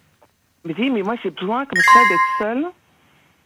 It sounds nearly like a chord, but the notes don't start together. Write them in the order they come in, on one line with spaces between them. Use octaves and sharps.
A#6 G#6 C7 C6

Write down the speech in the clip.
Il me dit, mais moi j'ai besoin comme ça d'être seule,